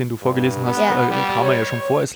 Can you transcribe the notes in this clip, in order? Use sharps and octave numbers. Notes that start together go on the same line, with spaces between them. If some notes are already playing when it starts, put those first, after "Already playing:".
G2
B3
G3
C#5